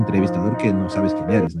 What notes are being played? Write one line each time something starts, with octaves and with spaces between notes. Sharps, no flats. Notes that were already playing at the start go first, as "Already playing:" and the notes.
Already playing: G#2 F3
F3
D#4
D#4
A#3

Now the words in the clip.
entrevistador que no sabes quién eres, ¿no?